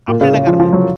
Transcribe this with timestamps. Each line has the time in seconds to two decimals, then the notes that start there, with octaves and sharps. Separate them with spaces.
0.08 A#2
0.21 C#3
0.34 C#3
0.47 F3
0.60 F3
0.73 F#3